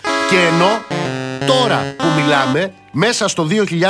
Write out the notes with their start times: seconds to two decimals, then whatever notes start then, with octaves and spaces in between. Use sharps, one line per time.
0.04 C#4 E4 G#4
0.90 D3 F3
1.05 C3
1.41 C#3
2.00 C4 D4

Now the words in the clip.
Και ενώ τώρα που μιλάμε, μέσα στο